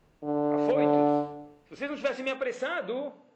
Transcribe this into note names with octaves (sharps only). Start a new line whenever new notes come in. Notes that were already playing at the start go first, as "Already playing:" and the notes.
D3
D3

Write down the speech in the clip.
afoitos, se vocês não tivessem me apressado,